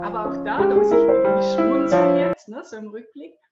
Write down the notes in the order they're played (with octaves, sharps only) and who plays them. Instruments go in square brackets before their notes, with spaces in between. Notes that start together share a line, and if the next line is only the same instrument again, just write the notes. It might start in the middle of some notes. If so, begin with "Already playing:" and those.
Already playing: [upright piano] F3 F4
C#4
[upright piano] G#3 [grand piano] G4
[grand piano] G#4
[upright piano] E4 [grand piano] A#4
[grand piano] C5
[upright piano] G3
E4
[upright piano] F3 [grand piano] C#5